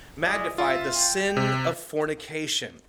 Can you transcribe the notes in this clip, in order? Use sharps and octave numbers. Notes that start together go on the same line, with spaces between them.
G#3 E4 D5
F4 E5
G5
C3